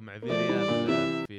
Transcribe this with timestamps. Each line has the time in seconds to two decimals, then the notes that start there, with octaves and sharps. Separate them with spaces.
0.22 A#3
0.30 F3 A3 D5
0.49 E3 G3
0.58 D5
0.68 A#2 D3
0.88 C3 E3 E5